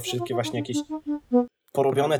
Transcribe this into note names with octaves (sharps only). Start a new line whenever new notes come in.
F#4
F4
F4
D#4
D4
D4
D#4
D4
B3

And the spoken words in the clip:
wszystkie właśnie jakieś porobione